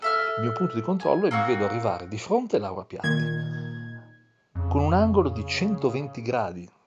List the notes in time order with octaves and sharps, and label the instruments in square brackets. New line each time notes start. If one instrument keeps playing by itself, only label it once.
[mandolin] A4 E5 F6
G#5
A#3 C4 F#4
[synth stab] A#2 D#3 G#6
[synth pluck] F2 [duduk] C#3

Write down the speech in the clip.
il mio punto di controllo e mi vedo arrivare di fronte Laura Piatti con un angolo di 120 gradi